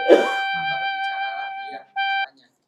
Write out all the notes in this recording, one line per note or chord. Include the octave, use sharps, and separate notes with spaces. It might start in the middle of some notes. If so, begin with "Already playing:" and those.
Already playing: G5
G5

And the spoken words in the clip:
Maka berbicaralah ia, katanya,